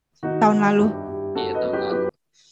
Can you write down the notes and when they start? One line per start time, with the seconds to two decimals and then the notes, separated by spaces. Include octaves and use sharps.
0.23 D#3 D#4 F#4
0.52 D#3
0.79 G2 E4 G4
1.07 G2
1.35 F#2 F#4 A4
1.54 B4 D#5
1.64 F#3
1.72 G4 B4
1.91 F#3 G4 B4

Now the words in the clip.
tahun lalu. Iya, tahun lalu.